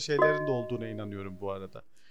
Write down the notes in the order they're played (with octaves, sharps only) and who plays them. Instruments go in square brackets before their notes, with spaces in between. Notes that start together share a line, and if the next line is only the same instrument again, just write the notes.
[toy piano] F#4 D#5